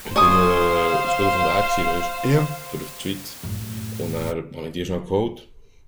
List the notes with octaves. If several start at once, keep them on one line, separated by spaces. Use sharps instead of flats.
C5 C#5 F5 G#5 D#6
F#2 A2